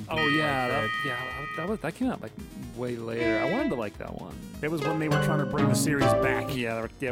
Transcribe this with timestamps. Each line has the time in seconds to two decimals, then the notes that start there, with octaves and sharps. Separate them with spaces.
0.16 D#6 A#6 B6 D7 D#7 G7
3.18 E4
4.82 G#4 C5
5.11 D3 G3 C5 C#5 F#6
5.58 A#2 C#3 G#3
6.00 A1 C4 E4 G4 C#5 D5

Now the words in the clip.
Oh yeah, like that, yeah, that was that came out like way later. I wanted to like that one. It was when they were trying to bring the series back. Yeah, were- yeah.